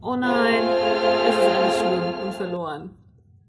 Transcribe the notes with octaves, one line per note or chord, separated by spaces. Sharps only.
A3 C4 F4 G#4 F6